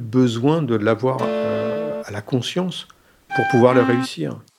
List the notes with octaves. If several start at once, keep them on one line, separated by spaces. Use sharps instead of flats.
A3 D4 F4
G5
C4